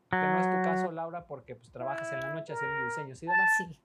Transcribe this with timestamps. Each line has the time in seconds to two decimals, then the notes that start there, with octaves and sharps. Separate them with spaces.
0.13 F#3
1.80 E4
2.49 A#4
3.27 A5